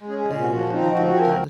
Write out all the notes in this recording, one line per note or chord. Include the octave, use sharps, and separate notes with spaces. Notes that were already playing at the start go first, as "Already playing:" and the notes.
Already playing: G#3
C#4 G#4
G#4
A#2 G#4
F#4
F3 F#4
C4 D#4
F3 F#4
F#4
C4 G#4
A#4